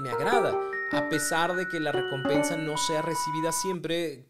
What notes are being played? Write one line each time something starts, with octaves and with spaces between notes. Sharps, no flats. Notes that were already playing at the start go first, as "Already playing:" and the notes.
Already playing: E6
A#4
A#4
G4 D7
G4
A#6
D4
F#6
F#6
F#4 F#7
C#4
D4 C#7
B5
B5